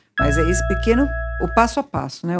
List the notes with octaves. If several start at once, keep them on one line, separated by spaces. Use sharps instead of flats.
A#1 E5 E6 G#6